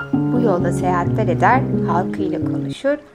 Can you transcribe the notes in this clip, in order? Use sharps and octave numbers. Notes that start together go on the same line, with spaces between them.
D3
F#3
C#2
C#2
B2
B3
C2
G#3
D#3
D#3
C#3